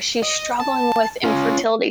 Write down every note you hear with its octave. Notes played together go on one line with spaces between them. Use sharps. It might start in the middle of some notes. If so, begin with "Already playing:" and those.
D#5
A5
C#4 F4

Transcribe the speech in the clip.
she's struggling with infertility.